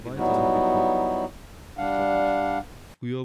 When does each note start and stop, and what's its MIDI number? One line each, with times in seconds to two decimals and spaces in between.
0.17 1.25 54
0.17 1.25 55
0.17 1.25 59
0.17 1.25 63
0.17 1.25 64
0.17 1.25 66
1.78 2.58 55
1.78 2.58 62
1.78 2.58 77
1.78 2.58 78